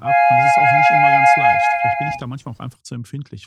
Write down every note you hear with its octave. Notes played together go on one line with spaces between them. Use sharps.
F5 G#5